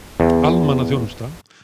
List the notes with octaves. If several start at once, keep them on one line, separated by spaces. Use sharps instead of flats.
E2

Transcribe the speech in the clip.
almanna þjónusta